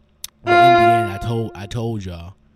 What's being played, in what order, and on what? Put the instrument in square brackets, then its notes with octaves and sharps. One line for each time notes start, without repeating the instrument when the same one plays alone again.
[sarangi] F4